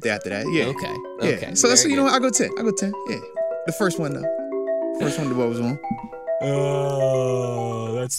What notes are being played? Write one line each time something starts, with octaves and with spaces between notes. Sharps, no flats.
A#4
C#5
C#4
F#4
F#5
B5
F#4
C#5
A#4
D5
C#4
G4
F#5
A#5
F#4
B4
F#5
G4
G4
C#5
B5
A#4
A#4
E5
B4
D5
E4
G4
B4
E5
C#4
G4
E5
E4
E4
B4
C#6
B4
B4
F#5
G5
A#5
B4
E5
F#5
G4
G4
C#5
E5
G4
G4
A#4
G5
C#6
A#4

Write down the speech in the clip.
there after that. Yeah. Okay. Yeah. Okay. So that's very you know what? I go 10. I go 10. Yeah. The first one though. First one the ball was on. Oh, that's